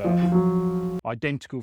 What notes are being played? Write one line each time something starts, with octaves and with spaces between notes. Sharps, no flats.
F3
F3
F#3